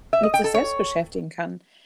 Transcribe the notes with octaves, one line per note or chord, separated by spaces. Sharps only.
E5
D#5
G5
A4
C#5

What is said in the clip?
mit sich selbst beschäftigen kann.